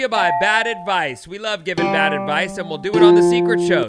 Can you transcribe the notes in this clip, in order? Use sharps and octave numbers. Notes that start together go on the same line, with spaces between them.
F5 A5
G3
F3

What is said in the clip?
you by Bad Advice. We love giving bad advice, and we'll do it on The Secret Show,